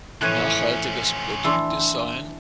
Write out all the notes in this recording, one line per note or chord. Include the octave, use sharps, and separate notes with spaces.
A2 E3 F3 C#4 E5 F#6 G#6 D#7
E3 D4 C6 E6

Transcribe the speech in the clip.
nachhaltiges Produktdesign